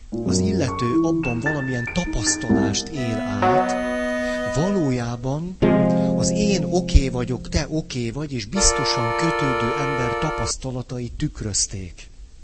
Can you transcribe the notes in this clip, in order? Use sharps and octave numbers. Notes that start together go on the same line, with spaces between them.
A#2
F#2
C#6
E3
E7
A6
D7
D#4
A6
C2
B3 E5
F#3 B4 D#5
C3 F3 G#3
F4 A4 A#4 D5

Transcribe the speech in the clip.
az illető abban valamilyen tapasztalást él át, valójában az én oké okay vagyok, te oké okay vagy, és biztosan kötődő ember tapasztalatai tükrözték.